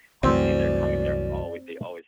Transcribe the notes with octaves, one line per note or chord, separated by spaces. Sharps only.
C2 F#2 E3 A3 C4 D5